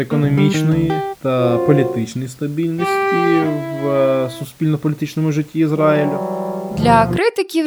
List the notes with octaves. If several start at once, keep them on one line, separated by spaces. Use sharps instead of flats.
A#3
C2
G3
D#3
D2
G4
F#2 F4 F#4 C5
G4
E4
E3 F#3 G3
D#2 B2 F3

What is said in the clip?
економічної та політичної стабільності в е, суспільно-політичному житті Ізраїлю. Для критиків